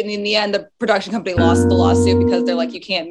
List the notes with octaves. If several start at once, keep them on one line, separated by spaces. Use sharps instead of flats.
F#2 A#3 B3 D4 F4 A#4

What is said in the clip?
And in the end, the production company lost the lawsuit because they're like, you can't